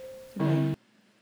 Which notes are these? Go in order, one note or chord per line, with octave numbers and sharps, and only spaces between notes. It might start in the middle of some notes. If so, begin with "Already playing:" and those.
Already playing: C5
D3 G3 C4 E4